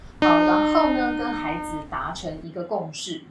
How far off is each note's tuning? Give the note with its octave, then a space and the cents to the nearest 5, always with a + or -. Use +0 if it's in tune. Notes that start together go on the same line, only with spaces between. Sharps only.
D#4 -40